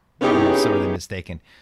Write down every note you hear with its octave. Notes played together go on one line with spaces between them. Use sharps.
B3 C#4 D#4 E4 G4 G#4